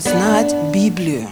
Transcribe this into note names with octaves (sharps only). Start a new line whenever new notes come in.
B3 D4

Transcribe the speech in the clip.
знать Библию.